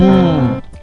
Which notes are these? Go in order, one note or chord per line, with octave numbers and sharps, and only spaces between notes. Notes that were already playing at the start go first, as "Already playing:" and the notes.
Already playing: C4
F#1
F#1
B2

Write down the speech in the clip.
ん。